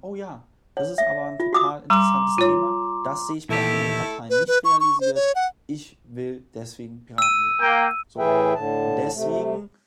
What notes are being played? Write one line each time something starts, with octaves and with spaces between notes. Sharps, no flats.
C#5
E5
F4
F#4 D6 D#6
G3 A#5 C6 D6
F4 C#5
D#2 A#2 E3 A3 E4 G4 A4
B4
B4
C#6
C#6
C5
C#5
F#5
E6 D#7
A#3 G5
A2 E3 G#4 B4 E5 G5
A2 D3 A5
C3 A3